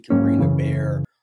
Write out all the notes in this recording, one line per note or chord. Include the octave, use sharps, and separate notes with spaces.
G#2 F#3 A#3 C#4
F#2 C#3 E3